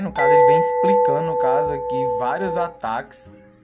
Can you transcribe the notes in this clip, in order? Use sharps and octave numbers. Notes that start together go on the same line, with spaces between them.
B4 A5